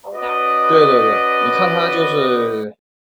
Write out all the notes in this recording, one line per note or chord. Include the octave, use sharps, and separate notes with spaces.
C#4 F#4 B4 D5 D#5